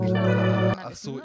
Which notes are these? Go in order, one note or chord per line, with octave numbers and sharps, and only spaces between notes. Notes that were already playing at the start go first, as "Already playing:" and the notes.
Already playing: A2 F#3
D5
B4
D5
D5